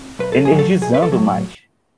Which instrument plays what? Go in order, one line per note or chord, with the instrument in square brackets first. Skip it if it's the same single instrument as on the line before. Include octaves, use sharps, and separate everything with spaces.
[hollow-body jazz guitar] B1 B4
A4
G#4
A2 F#3
A4
B1 G#4
B4
A4
A2 F#3